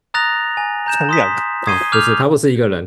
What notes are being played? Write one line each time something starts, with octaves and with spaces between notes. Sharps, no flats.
A#5 D#6 F#6 A6 A#6 F7
G#5
A#5 G6 E7
C6 D#6 B6
D#6 G#6 C7 D#7 G7
D6 F6 G6 F7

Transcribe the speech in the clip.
张扬啊，不是，他不是一个人。